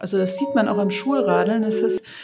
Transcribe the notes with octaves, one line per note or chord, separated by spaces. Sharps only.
C#5
A#5
G#4
D5
A4
G#3
F#4